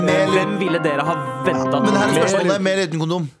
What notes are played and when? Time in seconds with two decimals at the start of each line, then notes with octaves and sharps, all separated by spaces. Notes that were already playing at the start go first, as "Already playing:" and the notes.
Already playing: D#5
0.08 D#3
0.28 C4
0.47 C4
0.67 D#3 F5
0.87 C4
1.06 C4 F5
1.26 C4
1.44 C3
1.65 C4
1.84 G3 G5
1.92 F5
2.00 C3 G5